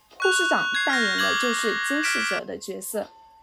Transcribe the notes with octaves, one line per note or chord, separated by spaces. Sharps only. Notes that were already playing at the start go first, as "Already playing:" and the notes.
C#6 F#6 F7
G#6 C7
F6 G6 A#6
D6 G#6 F#7
F6 B6 D7 E7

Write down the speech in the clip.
护士长扮演的就是监视者的角色。